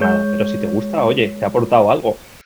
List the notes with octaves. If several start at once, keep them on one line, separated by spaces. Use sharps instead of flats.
G#3 C#5 G6